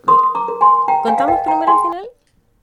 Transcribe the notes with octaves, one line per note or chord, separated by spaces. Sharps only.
A#4 C6 D#6
A#5 D6
A#4
G#5 C6
A#4 G5 A#5
F5 G#5
F5
A#4 D#5 G5
G5 A#5
G#4 G#5 C6